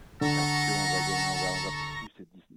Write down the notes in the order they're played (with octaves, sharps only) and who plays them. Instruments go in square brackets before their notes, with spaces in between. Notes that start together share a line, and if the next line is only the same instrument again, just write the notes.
[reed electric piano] D3 [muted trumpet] A4 [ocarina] F#5 [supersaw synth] A#5 C#6 A#6